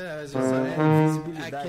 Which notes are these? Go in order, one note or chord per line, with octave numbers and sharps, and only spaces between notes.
C3
D#3